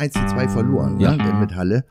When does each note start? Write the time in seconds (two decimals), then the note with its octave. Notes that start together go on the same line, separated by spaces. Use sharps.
0.16 G2
1.20 G#2